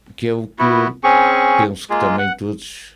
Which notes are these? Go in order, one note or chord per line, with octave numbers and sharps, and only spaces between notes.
B3 E4 F#4
C4 C#4 G#4 C#6
G#3 A#3 F4 G#4
F#5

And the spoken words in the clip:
que é o que penso que também todos